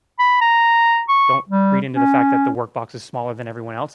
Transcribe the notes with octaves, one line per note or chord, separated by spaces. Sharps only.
B5
A#5
C#6
G3
C#4